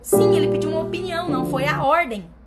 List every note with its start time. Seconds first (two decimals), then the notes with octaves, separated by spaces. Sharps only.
0.12 A#2 G3 D4 G4
1.27 D2 D3 F3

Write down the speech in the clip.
Sim, ele pediu uma opinião, não foi a ordem.